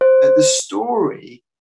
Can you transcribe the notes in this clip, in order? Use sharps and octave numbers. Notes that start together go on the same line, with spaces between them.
C5